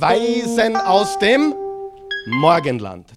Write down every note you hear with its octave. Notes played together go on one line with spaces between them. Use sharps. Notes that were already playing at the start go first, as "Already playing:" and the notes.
A#3
G4
G#6
C6